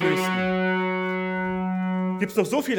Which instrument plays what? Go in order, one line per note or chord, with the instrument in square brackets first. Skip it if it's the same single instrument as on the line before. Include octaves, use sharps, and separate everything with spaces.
[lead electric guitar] F#3 F#4